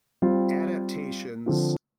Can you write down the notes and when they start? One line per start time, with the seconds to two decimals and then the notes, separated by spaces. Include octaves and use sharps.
0.22 G3 C4 F4
1.46 D3 F3 C4 F4